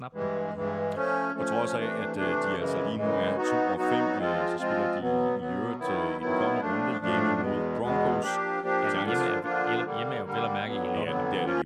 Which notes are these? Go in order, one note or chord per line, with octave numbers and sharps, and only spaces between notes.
G2 E3 G#3
G2 E3 G#3
F3 A3 C#4
F3 A3 C#4
C3 E3 A3 D4
C3 E3 A3 D4
F#2 C#3 E3 G#3
F#2 C#3 E3 G#3
F#3 B3 D#4 F#4
F#3 B3 D#4 F#4
F3 G#3 C4 F4
F3 G#3 C4 F4
B2 F#3 B3
B2 F#3 B3
D#3 F#3 B3 E4
D#3 F#3 B3 E4
A2 F3 A3 D4
A2 F3 A3 D4
E2 B2 G#3 B3
E2 B2 G#3 B3
F3 A#3 D4 G4
F3 A#3 D4 G4
D3 F3 A#3 D4 F4
D3 F3 A#3 D4 F4
D3 G3 A#3
D3 G3 A#3
F2 D3 F#3 B3
F2 D3 F#3 B3
F3 A#3 C#4 F4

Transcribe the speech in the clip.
nappe den. Mm. På trods af, at øh, de altså lige nu er 2 og 5, øh, og så spiller de i øvrigt i den kommende runde hjemme mod Broncos. Ja, hjemme, er, hjemme er jo vel at mærke i London. Ja, det er det lige